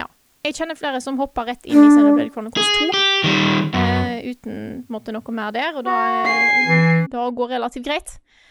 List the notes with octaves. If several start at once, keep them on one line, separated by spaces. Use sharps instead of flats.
D4
G#4
G4
D#3 G3
F#2
F#4
G#5 C7
E3